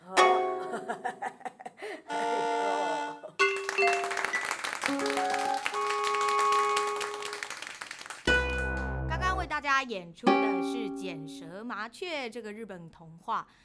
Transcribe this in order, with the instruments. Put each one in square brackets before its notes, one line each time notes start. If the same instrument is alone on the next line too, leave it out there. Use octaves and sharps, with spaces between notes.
[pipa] C3 F#4 G#4 C#6
[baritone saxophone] D4 [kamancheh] A#4 F5
[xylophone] G4 C#6 F#6 C7 E7 F7
G4 F5
B6
[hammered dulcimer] C#4
G#4
F#5
G5
G#5
[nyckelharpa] G#4 C#6
[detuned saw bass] C2 [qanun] B4
[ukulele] C#4 G4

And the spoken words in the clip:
啊，啊哎呦！刚刚为大家演出的是《剪舌麻雀》这个日本童话。